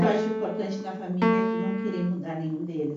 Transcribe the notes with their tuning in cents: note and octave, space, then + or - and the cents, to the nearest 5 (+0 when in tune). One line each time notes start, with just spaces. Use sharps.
A3 -15
A3 +40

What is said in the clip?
que eu acho importante na família é tu não querer mudar nenhum deles.